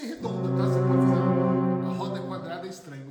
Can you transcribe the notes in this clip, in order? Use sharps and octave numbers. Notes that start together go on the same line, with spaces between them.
C3 F#3 C4